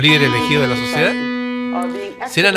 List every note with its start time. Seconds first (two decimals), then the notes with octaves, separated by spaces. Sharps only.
0.09 B3 B5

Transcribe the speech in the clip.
líderes elegidos de la sociedad, serán